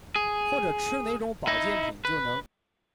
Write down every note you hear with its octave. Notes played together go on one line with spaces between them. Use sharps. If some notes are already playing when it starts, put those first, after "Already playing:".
G#4
D#4 E4
B4